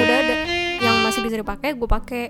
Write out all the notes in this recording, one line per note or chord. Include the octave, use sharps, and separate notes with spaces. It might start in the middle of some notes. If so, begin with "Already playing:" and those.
Already playing: D#4
F4
G4